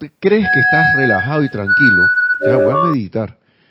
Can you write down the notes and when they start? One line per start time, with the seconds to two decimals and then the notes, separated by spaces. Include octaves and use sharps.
0.43 F#5 G#6
1.68 F#6
2.41 D4 G4 C#5 D#5
2.71 C#6 D6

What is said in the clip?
crees que estás relajado y tranquilo, que ah, voy a meditar,